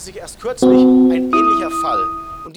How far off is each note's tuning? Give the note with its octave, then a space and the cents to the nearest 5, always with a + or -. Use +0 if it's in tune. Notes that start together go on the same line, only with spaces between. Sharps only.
C4 -40 F#4 +0
E4 +0 D#6 +0